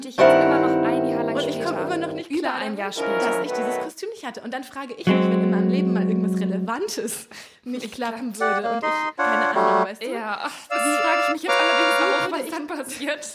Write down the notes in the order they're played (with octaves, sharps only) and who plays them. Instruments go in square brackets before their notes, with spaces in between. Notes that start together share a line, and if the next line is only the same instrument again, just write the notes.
[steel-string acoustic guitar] G2 D#3 C4 E4 A#4 F#5
[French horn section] D#3 F3 C#4 E4 A#4
B2 D#3 F#3 A3 B3 B4
[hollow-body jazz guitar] F#3 G#3 C4
[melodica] G4 D5 F#5
A#3
D#4 D#5 C6
D4 F4 C#5 F#5
F#3 G3 A3
[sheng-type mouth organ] D5 F5 E6
B4 C#5 F5 A#5 D6 F6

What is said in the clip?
an? dich jetzt immer noch ein Jahr lang und später. Und ich komme immer noch nicht über ein Jahr später. Dass ich dieses Kostüm nicht hatte. Und dann frage ich mich, wenn in meinem Leben mal irgendwas Relevantes nicht ich klappen würde und ich, keine Ahnung, weißt du? Ja, das wie, frage ich mich jetzt allerdings auch, was ich, dann passiert.